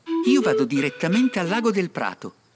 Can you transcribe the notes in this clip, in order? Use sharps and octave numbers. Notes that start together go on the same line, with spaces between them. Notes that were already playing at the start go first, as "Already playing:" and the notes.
E4
F#4
A4
B4
B4
D4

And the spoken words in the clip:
io vado direttamente al lago del Prato.